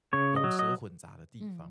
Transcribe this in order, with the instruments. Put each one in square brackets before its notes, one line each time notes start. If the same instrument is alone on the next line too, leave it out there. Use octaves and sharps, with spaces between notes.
[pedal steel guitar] C#3 C#5
D#5
F#3
D#5